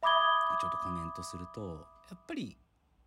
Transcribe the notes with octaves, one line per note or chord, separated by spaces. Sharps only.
E5 B5 D6 D#6 G#6 G7